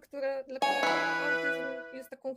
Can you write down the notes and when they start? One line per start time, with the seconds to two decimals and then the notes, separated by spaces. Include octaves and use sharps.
0.62 C#5 G#5
0.83 E3 E4 B4